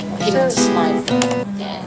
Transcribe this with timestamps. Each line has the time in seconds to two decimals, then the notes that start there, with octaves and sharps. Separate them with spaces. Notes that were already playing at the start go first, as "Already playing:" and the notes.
0.20 F3
0.57 G#3 B3 E4 G4
1.09 A#2 B3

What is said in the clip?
日持ちしないので